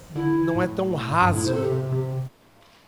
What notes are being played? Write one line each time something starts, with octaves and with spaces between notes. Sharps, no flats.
D3 E4
A2
G2
A2 E4
C5
C3 A4
G4
C3
C3 G4